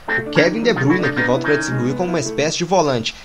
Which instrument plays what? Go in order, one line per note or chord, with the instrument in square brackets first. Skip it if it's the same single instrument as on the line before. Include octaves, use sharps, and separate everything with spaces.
[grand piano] A3 [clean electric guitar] C4 D4
[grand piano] D4
[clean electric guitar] C#4 D#4
[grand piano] D#3
F#3
[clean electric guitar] D#4 F4
[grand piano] A3
[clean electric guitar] E4 F#4
[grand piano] D4 [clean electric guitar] D#4 F4
[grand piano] B3 [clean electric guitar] D#4 F4
[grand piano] E4
[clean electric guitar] C#4 D#4
[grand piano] D#3
G#3
B3
E4
A3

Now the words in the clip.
o Kevin De Bruyne que volta para distribuir como uma espécie de volante.